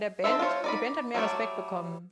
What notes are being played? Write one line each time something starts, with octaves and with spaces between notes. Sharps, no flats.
C4 D#4 A4 C5 E5
F4 C5 C#5
D#4 D5 B5
F#3 G3 A3 C#5 D5